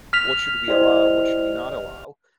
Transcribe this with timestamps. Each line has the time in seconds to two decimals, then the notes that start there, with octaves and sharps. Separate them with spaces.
0.13 F6 B6 F7
0.68 E4 G4 C5 D5 D#5